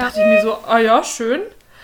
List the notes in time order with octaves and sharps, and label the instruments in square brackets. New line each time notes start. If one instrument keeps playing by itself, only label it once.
[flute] D#5